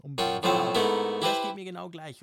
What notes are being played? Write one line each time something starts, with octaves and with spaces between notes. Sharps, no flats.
F#2 F4 F#4 G5
A2 F3 F#3 C4 C5
G#2 A3 B3 E4 A#4
E4 G4 B4 C5